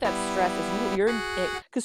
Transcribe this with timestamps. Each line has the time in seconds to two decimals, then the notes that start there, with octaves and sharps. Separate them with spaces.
0.05 G3 B3 E4
1.07 F#4 G#4 F#5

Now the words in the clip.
that stress, if you you're eh, because